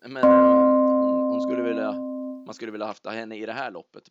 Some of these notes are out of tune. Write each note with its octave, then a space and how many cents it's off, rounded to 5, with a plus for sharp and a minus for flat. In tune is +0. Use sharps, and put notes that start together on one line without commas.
C4 +0 D#5 -45 C6 +0